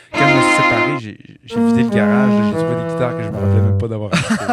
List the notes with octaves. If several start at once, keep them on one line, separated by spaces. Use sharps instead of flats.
C4 D#4 F4
A#3
G#3
E3
G2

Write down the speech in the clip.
Quand je me suis séparé, j'ai vidé le garage, j'ai trouvé des guitares que je me rappelais même pas d'avoir achetées.